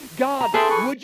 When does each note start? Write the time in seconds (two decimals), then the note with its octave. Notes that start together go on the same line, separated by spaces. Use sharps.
0.41 A#5
0.54 G#4 A4 B4 E5 G5 C6
0.70 E3 C#6